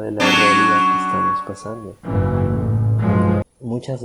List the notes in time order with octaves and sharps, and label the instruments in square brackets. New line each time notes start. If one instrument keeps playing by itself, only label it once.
[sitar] F#3 C#4 D4
[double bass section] F#1 G#2 C#3 E3
A1
B1 G2 F3 G#3